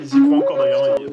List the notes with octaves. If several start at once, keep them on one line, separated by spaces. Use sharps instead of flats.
C#4
D4
C#5
C#5